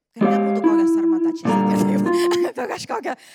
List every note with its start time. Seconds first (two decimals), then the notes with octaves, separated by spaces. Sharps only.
0.21 G#3 G4 C#5 F5
0.64 E4
1.45 A#2 D3 G3 A#3 A#5
2.06 F4